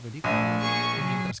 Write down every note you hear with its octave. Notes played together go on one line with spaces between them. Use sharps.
A#1 A3
A#3 G#4 C#6
F#3 G#4